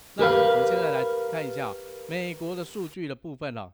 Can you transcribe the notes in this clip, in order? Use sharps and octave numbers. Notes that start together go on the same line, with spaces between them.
G4 A#4 B4 F5